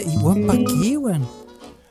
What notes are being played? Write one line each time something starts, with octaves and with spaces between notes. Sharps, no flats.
G#2
G#3
B3
D#6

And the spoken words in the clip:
Y, weón, ¿para qué, weón?